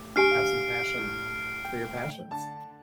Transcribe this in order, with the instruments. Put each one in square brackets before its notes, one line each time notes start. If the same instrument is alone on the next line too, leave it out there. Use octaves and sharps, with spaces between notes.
[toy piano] D4 G4 G#5 [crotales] F6 C7 D7